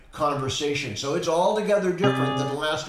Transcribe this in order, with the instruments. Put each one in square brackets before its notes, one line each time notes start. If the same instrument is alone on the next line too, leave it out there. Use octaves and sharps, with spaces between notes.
[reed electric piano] C3 C4 [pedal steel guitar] G#4 D5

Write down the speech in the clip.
conversation. So it's altogether different than last